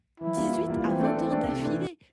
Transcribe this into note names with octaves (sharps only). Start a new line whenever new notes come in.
E3 E4
G3 A#3 F4
E3
G3 A#3 F4
E3 C4
A3 D4 A4 D5
E3 C4
A3 D4 A4 D5
C3
E3 A3 D4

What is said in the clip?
18 à 20 heures d'affilée.